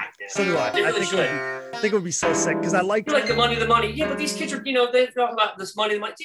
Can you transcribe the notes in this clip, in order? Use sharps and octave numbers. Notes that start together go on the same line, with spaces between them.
G3 C#4
G#2 B3
F4
C3
A#3
E3 G3 G#3 D4 E4 F4
G#3 A3
D2 C7
F#3 G#3